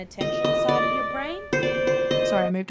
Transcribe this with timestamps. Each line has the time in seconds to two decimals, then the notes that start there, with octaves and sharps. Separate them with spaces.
0.21 D#5
0.44 D#5
0.69 D5
1.53 C5
1.63 D5
1.87 C5
2.11 D#5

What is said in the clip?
attention side of your brain. Sorry, I moved